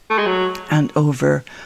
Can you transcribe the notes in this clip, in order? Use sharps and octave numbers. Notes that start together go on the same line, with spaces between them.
A3
G#3
F#3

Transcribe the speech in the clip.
And over